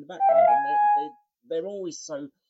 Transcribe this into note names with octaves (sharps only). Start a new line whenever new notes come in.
G5
E5
F5
G#5